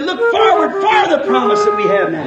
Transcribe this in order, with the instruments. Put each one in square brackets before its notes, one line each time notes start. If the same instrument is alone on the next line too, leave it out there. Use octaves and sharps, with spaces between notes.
[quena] A#4
A4
G#4
G4
F#4
G4
G#4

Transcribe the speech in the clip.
that looked forward for the promise that we have now.